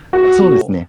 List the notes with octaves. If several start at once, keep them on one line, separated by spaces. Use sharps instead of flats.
F#4